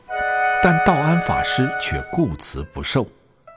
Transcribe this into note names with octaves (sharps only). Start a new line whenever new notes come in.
G#4 D5 D#5 F#5